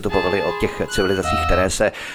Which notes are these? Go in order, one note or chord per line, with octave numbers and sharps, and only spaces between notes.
G#4 A5
G#4 B5 C6
F#6
E2 D#5 F5 F#5 E6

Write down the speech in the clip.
tu bavili o těch civilizacích, které se